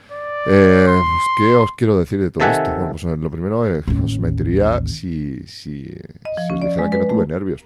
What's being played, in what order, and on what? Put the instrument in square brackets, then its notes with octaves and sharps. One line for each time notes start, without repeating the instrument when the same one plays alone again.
[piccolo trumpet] D5
C6
[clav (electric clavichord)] C3 D#3 A4 E5 F#5 G#5
[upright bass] A1 D#2
[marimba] D#5
F3
C#4
D5
G#3
B4
A3